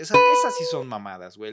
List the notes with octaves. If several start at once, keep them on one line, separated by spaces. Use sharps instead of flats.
B4